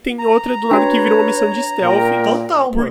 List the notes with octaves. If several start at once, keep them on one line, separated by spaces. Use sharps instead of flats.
A#5
D4 F#4 B4 C#5
A#2 A#4 G5